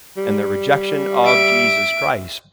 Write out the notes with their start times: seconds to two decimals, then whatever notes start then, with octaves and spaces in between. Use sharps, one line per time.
0.17 G3
1.24 E5 D7